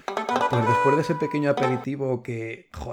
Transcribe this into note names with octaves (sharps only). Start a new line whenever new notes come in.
G3
A3 A4
B3 B4
C4
D4 B4
D4 C5
A4
B4
B3
C4 A4